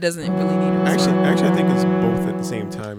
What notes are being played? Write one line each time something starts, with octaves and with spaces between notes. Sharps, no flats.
E3 F#3